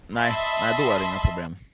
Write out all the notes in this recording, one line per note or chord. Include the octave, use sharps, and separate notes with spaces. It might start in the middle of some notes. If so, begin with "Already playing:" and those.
D#5 E5 A5 B5 C6